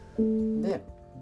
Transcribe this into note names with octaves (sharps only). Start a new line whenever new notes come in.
A3